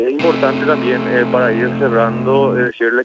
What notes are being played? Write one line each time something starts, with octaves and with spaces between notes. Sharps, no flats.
C3 A3